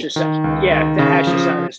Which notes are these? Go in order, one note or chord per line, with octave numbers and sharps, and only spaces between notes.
D#3
C#2
D#3
C#3
F3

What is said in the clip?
Hash out, yeah, to hash this out as